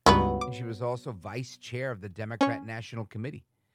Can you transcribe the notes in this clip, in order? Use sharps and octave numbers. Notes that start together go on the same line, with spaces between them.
C#2 G2 F#3 B3 B4
D6
C#4 C#5